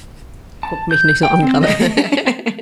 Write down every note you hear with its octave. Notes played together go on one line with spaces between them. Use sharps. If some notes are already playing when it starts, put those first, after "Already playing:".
A5
G6
G5
C4
D#5
A3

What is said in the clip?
Guck mich nicht so an gerade.